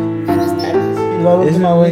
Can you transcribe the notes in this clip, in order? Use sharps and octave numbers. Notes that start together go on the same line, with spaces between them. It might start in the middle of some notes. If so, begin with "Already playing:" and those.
Already playing: A2 E3 E4
G2 E3 F4
A2 E3 G4
A4